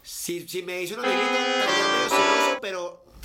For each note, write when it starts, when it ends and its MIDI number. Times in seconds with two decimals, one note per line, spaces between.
1.04 1.65 59
1.04 1.65 60
1.04 1.65 68
1.66 2.06 45
1.66 2.06 50
1.66 2.06 53
1.66 2.06 62
1.66 2.06 67
2.11 2.53 61
2.11 2.53 62
2.11 2.53 64
2.11 2.53 67
2.11 2.53 70
2.11 2.53 71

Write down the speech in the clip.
si, si me dice un amiguito, estaría medio celoso, pero